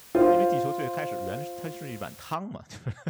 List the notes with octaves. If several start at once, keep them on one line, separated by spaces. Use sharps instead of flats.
F4 C5